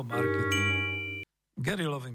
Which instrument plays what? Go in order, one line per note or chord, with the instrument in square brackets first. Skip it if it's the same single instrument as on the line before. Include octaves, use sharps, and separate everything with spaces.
[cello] G2 [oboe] C#4 [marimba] D#4 G4 A#4
[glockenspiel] D7 F#7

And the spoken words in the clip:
marketingu. Gerilový